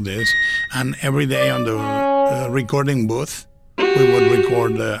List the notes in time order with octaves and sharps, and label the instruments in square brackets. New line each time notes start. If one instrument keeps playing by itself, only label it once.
[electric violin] A#6
[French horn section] D5
C#4
[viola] F#4 G4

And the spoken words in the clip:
this. And every day on the uh, recording booth, we would record uh,